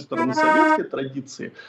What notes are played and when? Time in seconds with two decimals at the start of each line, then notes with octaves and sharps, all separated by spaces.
0.16 E4
0.26 A3
0.36 D#4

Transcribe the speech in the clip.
стороны, советской традиции,